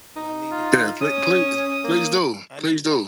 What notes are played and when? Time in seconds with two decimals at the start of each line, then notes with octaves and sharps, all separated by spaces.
0.16 D#4
0.51 F4
1.01 C#4 D#6
1.84 A#3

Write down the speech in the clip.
And I need the Yeah, clean, please, please, please do, I please need, do.